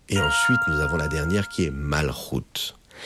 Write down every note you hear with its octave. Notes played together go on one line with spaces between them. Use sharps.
F5 A#5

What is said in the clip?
Et ensuite, nous avons la dernière qui est malchut.